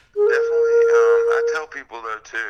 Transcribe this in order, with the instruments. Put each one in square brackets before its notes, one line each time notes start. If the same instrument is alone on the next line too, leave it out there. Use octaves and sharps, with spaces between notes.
[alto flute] G#4
A#4